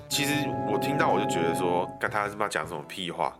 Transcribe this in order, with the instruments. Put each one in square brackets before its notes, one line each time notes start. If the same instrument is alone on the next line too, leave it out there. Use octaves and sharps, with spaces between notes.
[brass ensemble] G1 C3 C#4 E5 G#5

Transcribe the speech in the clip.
其实我听到我就觉得说，看他是不是讲什么屁话。